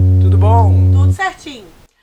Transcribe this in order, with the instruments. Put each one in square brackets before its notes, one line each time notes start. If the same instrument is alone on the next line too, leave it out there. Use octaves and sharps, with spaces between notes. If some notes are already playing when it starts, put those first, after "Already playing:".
Already playing: [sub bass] F#2